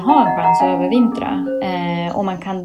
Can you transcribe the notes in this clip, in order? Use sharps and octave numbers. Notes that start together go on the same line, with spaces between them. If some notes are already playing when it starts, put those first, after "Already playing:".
Already playing: F#4
D#4 F#5 A#5
D#4 D#5 F#5
G#4 F#5 A#5
C#4 F5 G#5
C#4
A#4
G#4
C#4
C5